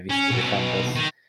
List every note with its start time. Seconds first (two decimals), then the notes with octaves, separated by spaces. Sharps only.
0.10 C#4
0.31 B1
0.96 D#3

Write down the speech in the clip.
visste hur det kändes.